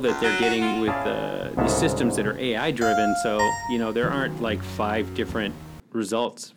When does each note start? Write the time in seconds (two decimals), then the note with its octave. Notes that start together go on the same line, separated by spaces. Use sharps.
0.07 C#2
0.24 F#3
0.42 F#4
0.62 F4
0.88 C#4 E4 G#4 D5 F5 A5
1.57 C2 G#2 C#3 G#3 A4 E5
2.82 F5
3.39 A#5
4.03 D#3 F#3
4.48 F#2
5.29 D#2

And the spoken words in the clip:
that they're getting with uh, these systems that are AI driven, so you know there aren't like five different results